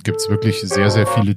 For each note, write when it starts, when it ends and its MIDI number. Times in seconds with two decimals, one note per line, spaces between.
0.07 0.63 69
0.71 0.82 67
0.71 1.18 72
0.71 0.82 73
0.85 1.00 40
0.85 1.00 47
1.06 1.21 58
1.06 1.21 61
1.06 1.21 66